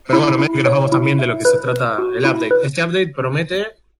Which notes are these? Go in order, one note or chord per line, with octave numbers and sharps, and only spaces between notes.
E4
E4
C#5
E4
E5
B4
B4
F#4
E4
B4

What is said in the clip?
Pero bueno, medio que nos vamos también de lo que se trata el update. Este update promete,